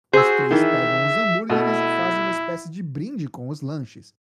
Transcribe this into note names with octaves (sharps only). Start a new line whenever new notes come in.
F#4 G#4 C5 E6
D#3 E3 E5
B2 A3 E4